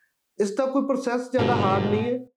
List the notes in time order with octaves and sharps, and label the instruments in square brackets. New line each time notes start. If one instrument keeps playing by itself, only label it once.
[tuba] G1 [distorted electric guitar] G#2 [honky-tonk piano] B2